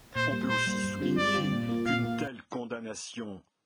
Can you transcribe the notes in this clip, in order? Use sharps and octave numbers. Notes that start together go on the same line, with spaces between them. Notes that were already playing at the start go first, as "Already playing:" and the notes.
A#2 C5
G3 A#3
A#2 C5
G3 A#3
G2
D3 G3 C4 F4
G2 D5
D3 G3 C4 F4
A#2
A#3 F4
A#2 F5
A#3 F4